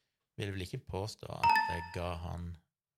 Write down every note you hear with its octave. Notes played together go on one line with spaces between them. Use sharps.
A#5
A5
A6